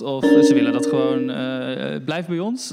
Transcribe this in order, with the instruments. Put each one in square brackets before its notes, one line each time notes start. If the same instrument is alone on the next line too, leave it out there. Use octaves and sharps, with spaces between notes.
[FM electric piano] C#4 D4 A#4